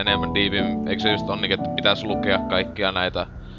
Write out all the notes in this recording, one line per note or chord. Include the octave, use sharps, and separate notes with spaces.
E1 E2 E3 F#5 B5
D2 D3 F#3 A3 D5 F#5
F#5
B1 A2 E3 E5 A5
F#2 E3 B3 D4 D5 F#5
E5
D2 D3 B3 D5 F#5
E5 A5
D5